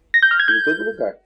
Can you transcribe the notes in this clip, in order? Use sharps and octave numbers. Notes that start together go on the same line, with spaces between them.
A#6
G6
F6
G#6
G6